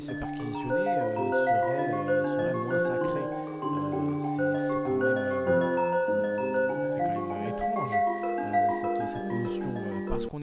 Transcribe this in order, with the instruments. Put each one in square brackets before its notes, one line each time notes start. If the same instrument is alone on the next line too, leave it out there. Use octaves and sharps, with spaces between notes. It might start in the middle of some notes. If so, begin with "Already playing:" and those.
Already playing: [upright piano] D3
[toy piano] D#5
G5
G#4
A#5
C5
F5
F4
[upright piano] C3 [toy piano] A#5
[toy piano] C5
F5
F4
[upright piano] D3 [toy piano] D#5
[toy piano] G4
C5
D4
[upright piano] F3 [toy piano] D#5
[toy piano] G4
[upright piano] F3 [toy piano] C5
[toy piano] D4
[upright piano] D#3 [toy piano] C6
[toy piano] D5
G5
G#4
[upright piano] D3 [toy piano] C6
[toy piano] D5
[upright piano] D3 [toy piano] G5
[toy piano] G#4
G5
C5
D#5
G4
[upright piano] C3 [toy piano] G5
[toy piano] C5
D#5
G4
[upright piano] F2 [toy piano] C5
[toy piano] D#5
A#5
C5
[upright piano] G#2 [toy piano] C5
[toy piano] D#5
[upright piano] C3 [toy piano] A#5
[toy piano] C5
[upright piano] D3 [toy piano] G#5
[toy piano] D5
[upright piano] F3 [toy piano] F5
[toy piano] G4
[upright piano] G#3 [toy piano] G#5
[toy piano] D5
F5
G4
F5
F4
A#4
D4
[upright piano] G#3 [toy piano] F5
[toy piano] F4
A#4
D4
[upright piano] G3 [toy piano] D#5
[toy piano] F4
[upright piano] G3 [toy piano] A#4
[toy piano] D4
[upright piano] G3 [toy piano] D#5
[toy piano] F4
[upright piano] A#3 [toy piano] A#4